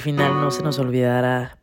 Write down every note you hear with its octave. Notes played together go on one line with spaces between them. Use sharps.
F#3 B3 F#4